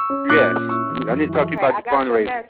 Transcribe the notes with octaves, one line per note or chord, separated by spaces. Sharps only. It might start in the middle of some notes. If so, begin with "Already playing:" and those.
Already playing: C#6 E6
C#4
A#2 D6 F#6
C#4
E4 C#6 E6
E3
F#2
E3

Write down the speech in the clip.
Yes, I need, I need to talk okay, to you about I the got your fundraising.